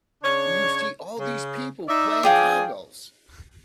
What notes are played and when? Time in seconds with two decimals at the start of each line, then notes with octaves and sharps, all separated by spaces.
0.23 C#3 D4 C#5
1.19 C#3
1.89 D#4 D5 E5
2.23 F3 D4 G#4 F5 G5 D6